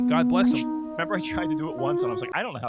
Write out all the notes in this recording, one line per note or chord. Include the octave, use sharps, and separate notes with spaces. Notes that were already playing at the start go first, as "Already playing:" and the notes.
Already playing: B3
D#4
F4
F#4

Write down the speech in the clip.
God bless him. Remember, I tried to do it once, and I was like, I don't know how